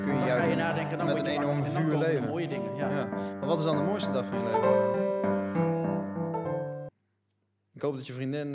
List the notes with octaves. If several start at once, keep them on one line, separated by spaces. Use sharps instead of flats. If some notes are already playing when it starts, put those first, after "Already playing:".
Already playing: G2
D3
G2
D3
G2 E4
D3
D3
D3
D3
G3
G2 G4
G2
G3
G2
G2
G3
A4
G3 C5
G3
G2
E3
G2
E3
A4
D3 C5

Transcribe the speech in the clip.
kun je Dan juist ga je met, nadenken, dan met een je enorm En dan vuur de leven. mooie dingen, ja. Ja. Maar wat is dan de mooiste dag van je leven, Arno? ik hoop dat je vriendin...